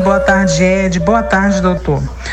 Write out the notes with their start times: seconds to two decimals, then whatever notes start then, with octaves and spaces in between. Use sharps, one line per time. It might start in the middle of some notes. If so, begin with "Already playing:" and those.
Already playing: C#5
0.99 D5